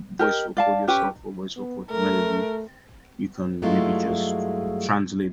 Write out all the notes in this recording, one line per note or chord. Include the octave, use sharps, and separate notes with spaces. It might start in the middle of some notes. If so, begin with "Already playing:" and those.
G4 A#4 D#5
D5 F5 A5
C#4 G4 B4 G5
B3
A3 A#4
G2 F#3 G#3 A3 E4 F4